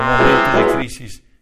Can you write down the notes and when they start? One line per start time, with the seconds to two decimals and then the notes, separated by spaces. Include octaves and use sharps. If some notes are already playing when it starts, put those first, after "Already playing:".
Already playing: C3
0.18 F#3 B3 E4 G#4
0.54 F#3 B3 E4 G#4